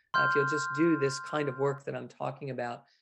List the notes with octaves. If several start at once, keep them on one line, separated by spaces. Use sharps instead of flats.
C6 F6 G6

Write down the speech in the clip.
Uh, if you'll just do this kind of work that i'm talking about